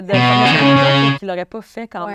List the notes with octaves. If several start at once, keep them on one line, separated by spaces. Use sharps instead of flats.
B2 B3
C#3
D#3
C#3 C#4
C#3